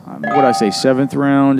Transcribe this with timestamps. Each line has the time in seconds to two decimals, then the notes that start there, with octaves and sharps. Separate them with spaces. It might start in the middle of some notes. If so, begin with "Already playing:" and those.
0.24 D5
0.27 F5
0.31 D#6
0.34 G5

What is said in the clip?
what I say, seventh round.